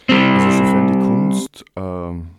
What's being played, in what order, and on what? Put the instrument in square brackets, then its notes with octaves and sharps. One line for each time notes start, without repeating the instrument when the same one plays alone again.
[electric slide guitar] G3 C4